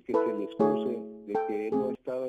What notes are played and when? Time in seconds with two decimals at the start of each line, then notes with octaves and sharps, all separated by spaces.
0.14 E4 A4 B4
0.60 A3 E4 F#4 G#4 C#5
1.35 A4 G5
1.72 A3 C4 G#4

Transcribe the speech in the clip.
que se le excuse de que él no estaba